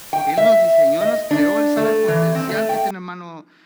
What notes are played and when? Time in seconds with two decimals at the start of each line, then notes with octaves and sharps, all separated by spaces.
0.13 G5
0.38 E5
1.01 D#5
1.31 D4
1.77 A3
2.08 E3
2.35 C4
2.49 A3
2.69 G5